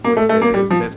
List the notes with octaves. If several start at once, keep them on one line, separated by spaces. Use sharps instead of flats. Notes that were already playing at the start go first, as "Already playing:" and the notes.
A#3
A3
A3
A#3
G3
F3